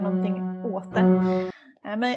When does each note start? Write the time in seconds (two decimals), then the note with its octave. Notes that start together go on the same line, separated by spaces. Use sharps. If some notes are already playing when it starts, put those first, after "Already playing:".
Already playing: F#3
0.93 F#3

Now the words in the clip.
någonting åt det. Men